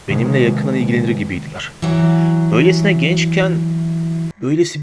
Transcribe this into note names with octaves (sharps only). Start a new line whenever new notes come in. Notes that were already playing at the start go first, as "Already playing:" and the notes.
C3 D#3 G#3
E3 F#3